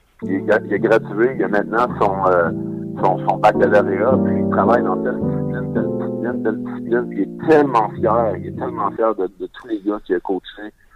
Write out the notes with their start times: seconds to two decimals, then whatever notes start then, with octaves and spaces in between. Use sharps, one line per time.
0.22 A2 F#3 A3
0.76 C#3 F3 A3
1.33 E3 G3 A#3 D4
1.87 E2 C#3 F#3 B3
2.43 A2 E3 G3
2.98 D3 G3 C4 E4
3.54 G#2 F3 A#3 D#4 F#4
4.09 G2 E3 G3 A#3 C#4
4.64 E3 A3 C#4 F#4 A#4
5.20 F2 D3 G3 B3
5.75 B2 G#3 C4 F4 A4
6.31 B2 G#3 B3
6.87 F3 A#3 D4
7.42 C#3 E3 G3 C4 F4
7.97 F#2 D3 G3 C4 E4
8.53 A#2 F3 A#3 D#4